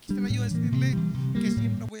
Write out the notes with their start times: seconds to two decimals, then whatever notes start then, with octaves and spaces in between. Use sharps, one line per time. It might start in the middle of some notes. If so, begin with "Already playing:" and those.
0.09 G3 D4
0.30 A2
0.51 E3 A#3
0.72 C3
0.93 E3 G3
1.14 C3
1.35 G3 A#3
1.56 A2